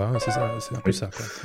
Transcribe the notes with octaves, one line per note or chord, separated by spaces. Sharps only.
C#5
C5
F#5
D5
C#5